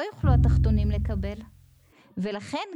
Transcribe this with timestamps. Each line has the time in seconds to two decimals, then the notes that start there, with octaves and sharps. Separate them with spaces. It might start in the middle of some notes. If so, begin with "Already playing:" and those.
0.23 F1 C2